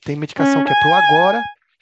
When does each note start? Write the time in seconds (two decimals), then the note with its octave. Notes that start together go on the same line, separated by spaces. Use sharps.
0.39 C#4
0.68 G#5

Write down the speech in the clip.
Tem medicação que é para o agora,